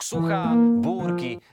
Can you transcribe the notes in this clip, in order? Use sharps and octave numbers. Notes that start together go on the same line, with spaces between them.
E3
A#3
F3